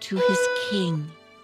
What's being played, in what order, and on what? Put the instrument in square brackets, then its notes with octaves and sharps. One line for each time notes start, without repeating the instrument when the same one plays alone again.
[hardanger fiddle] B4